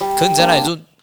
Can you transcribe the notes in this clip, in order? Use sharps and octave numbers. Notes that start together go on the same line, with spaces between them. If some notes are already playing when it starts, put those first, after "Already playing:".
G3
A#3 D4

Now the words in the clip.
可是你在那里就